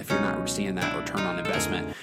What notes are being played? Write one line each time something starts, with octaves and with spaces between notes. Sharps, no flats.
C#2 B2 F#3 C#4 D#4
D4 E4
D#4 F4
A4
F2 D3 F3 A3 G#4 A#4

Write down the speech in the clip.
if you're not seeing that return on investment,